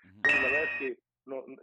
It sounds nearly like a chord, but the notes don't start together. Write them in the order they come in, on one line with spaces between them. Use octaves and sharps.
A#6 E7 D#7